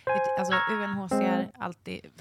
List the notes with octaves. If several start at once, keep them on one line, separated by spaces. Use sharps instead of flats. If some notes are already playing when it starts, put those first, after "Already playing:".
C5 G#5
A#5 C#6 E6 F6 G#6
G#3 C4